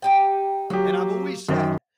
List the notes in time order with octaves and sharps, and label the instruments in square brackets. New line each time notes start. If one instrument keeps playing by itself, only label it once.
[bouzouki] D#4 G4 G5
[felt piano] F#3 G4 [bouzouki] A#3
[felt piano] F#2 D#3 [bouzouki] C4